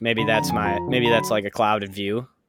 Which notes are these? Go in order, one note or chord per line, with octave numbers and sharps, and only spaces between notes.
D3 B5
A#5
F2
G#5
F3 A#5
D3
A#5
F#3 B5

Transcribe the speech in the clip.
Maybe that's my maybe that's like a clouded view,